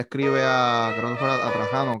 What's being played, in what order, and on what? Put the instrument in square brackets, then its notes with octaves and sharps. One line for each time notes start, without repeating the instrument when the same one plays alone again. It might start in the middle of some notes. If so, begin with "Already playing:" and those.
[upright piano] A#4 [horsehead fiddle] D#5
[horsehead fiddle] E5
D#5
[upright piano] B4 [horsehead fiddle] D5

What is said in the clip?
escribe a, creo que fue a, a Trajano,